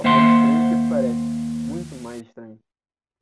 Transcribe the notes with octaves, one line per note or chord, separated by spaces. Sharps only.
D#2 A#3 C5 E5 F#5 C6